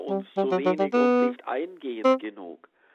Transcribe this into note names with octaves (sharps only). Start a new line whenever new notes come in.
G3
G3
F#3
F#3
G3
B3
C4